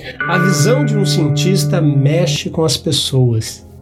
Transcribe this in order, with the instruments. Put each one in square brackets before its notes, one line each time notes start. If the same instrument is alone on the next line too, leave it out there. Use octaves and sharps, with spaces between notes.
[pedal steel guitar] D3 G#4 D6 F#6